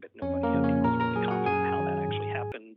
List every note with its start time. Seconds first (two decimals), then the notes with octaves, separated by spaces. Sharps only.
0.22 F2 C#4 C#5
0.43 A#3 A#4
0.54 C#3 F3
0.64 C#4 C#5
0.84 A#2 A#4 A#5
1.00 A#4 A#5
1.16 F#3 G#4 G#5
1.31 F#4 F#5
1.46 F#2 G#4 G#5
1.78 D#3 F#3
2.08 G#2